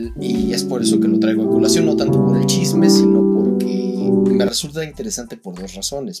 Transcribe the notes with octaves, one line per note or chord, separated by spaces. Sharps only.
D3 G3 C#4 F#4
A2 E3 G3
B2 A3 E4 G4
C#3 G3 B3
E3 G3 D4 G4
G3 B3 F#4
B2 G3 D4 G4